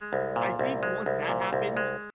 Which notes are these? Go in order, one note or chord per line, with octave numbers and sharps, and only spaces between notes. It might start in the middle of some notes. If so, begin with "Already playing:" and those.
Already playing: G#3
C2
A#2
C2
G#3
C2
A#2
C2
G#3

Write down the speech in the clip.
I think once that happened,